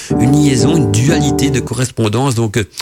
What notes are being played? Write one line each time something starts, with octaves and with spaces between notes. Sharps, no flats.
D#2 D3 G3
D#2 D3 G3
D#2 D3 G3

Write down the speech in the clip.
une liaison, une dualité de correspondance donc